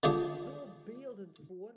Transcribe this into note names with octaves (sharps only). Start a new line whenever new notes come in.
D3 F3 G#3 G4 G#4